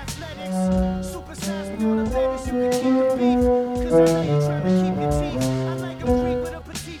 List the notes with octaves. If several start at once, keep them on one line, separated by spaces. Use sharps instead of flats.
F#3
G3
A3
C4
B3
C4
B3
E3
D3
F#3
D3
C3
B3